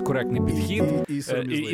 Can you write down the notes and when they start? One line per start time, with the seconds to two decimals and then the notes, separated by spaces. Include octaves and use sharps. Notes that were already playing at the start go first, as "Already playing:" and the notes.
Already playing: G3 B3 F#4
0.34 F#2 D3 A3
0.80 E3 B3 F#4 C#5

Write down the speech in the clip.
коректний підхід і і, і сором'язливість.